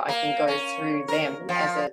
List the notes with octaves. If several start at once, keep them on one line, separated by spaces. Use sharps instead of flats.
A#3
C#4
A#4
F3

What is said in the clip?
I can go through them as a